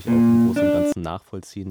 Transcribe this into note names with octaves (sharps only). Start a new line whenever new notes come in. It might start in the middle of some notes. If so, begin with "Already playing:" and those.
A#2
D4